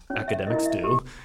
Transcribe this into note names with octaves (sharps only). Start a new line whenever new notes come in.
C#4 C#5
E5
E4 A#4 D#5
E5
G4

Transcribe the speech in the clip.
academics do,